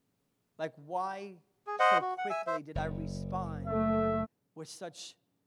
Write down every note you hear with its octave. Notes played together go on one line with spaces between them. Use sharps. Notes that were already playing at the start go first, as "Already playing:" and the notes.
G#4
C5 D#5 F#5
F#4
F#5
E5 G#5 E6
C5 E5
F#1
A3 E5